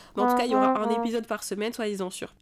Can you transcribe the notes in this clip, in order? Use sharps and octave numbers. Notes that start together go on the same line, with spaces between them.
B3
C4
A#3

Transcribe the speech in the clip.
mais en tout cas il y aura un épisode par semaine, soyez-en sûrs.